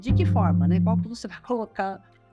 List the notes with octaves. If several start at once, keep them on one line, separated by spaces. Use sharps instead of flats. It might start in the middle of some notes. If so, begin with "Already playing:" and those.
G2 F3